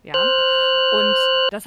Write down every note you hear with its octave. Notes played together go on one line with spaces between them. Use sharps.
C5 F6 F#6